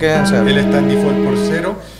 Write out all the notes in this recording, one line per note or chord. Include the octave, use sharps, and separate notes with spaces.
G3 D#4 E4 G#4